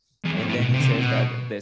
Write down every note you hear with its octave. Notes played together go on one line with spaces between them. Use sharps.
E2
F2
A2
B2
C3
D3
C3
B2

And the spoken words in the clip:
And then it says that the